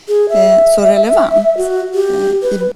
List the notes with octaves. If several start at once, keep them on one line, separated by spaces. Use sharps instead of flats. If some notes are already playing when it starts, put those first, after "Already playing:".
G#4
E5
F#4
G4
B4